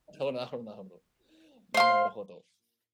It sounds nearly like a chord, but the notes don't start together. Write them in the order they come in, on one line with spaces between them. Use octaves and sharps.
C5 F5 C6